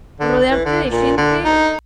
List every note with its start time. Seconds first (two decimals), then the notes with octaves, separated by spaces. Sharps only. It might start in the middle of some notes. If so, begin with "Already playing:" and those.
0.20 D3
0.50 E3
0.66 D3
0.90 A#2
1.17 D3
1.45 D#4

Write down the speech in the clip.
rodearte de gente